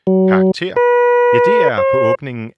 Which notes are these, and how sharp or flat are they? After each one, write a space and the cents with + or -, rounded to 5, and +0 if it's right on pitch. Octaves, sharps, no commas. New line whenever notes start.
F#3 +30
B4 -30
C5 +45